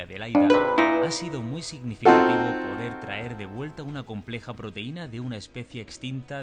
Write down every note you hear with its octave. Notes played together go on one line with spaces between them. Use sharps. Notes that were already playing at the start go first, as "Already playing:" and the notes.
F2 D4
G#1 C3 B4
A#2 D#4 E4
C4 D#4 F4 F#4 A4